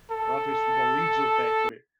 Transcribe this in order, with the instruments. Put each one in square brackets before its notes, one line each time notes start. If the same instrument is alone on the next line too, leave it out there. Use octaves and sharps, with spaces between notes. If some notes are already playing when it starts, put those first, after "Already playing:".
[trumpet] A4